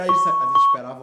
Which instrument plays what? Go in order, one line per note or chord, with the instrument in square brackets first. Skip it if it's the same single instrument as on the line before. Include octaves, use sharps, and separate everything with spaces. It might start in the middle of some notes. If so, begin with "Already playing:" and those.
[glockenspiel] C#6
C#6